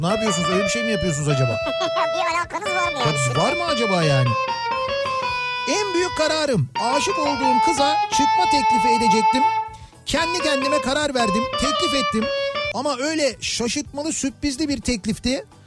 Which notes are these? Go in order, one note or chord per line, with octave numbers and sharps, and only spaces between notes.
E5
D5
D5
D#5
D5
E5
D5
D5
D5
D5
C#5
C5
A#4
C5
C#5
C5
B4
A#4
B4
C5
A#4
A4
G#4
A4
B4
C#5
C5
C5
D5
D#5
D5
C#5
D5